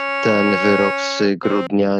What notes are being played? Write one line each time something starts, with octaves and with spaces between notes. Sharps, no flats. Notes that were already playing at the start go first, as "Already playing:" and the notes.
Already playing: C#4
C4